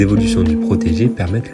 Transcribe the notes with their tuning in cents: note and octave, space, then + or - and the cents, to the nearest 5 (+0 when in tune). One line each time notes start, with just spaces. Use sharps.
A#3 -35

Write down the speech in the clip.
évolutions du protégé permettent